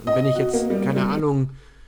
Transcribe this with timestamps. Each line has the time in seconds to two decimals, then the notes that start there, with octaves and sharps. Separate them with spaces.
0.07 D#5
0.35 F#4
0.53 A#3
0.70 G3
0.96 G3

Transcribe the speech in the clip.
Und wenn ich jetzt, keine Ahnung,